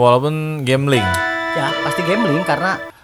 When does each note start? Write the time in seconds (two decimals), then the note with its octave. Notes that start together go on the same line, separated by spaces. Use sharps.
0.93 E4 F#5 B5 A6
1.68 A#4 D5 B5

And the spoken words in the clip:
walaupun gambling. ya pasti gambling karena